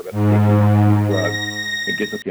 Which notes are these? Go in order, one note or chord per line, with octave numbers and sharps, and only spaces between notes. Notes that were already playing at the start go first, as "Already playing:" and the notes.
G#2
A#6